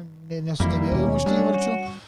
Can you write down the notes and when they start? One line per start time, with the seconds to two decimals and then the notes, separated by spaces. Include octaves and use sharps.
0.60 F2 G3 A#3 E4
0.92 D#2 B2 C#4
1.26 F#3 G3 D4
1.54 F#4